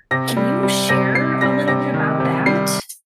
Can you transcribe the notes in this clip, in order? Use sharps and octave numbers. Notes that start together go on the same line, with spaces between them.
C3 A#6
G3
G3
C3 A#6
G3 C7
G3 A#6
C3 A#6
D#3
C3
G3 C7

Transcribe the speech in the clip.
can you share a little bit about that